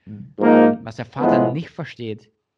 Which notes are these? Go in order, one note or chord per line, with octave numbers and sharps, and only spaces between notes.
G#2 F3 A#3 D#4
A2 F3 G#3 B3